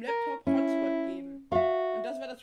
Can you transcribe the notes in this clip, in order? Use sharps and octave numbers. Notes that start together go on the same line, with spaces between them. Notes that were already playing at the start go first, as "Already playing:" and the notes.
A#4
C#4 E4
F#4 E5 F5